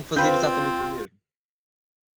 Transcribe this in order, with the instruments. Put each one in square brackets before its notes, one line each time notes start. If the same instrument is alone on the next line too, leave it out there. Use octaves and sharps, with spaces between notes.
[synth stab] D3 B4 C5 [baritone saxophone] C4 [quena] F4 [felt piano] F5 G5 G6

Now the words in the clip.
que fazer exatamente o mesmo.